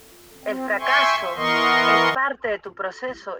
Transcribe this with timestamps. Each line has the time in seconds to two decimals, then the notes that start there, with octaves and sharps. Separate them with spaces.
0.43 C4
0.80 E5 G5 G#5 C6 C#6
1.36 E3 B3 A#4 D#5 C6 C#6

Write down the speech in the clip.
El fracaso es parte de tu proceso.